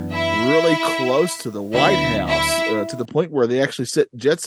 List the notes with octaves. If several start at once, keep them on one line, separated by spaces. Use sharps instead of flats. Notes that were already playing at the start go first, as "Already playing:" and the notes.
Already playing: F#2 E3 B3 D4
E4 E5
D2 D3 F#3 B3 D4 E4 E5
E4 E5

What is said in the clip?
really close to the white house uh, to the point where they actually sent jets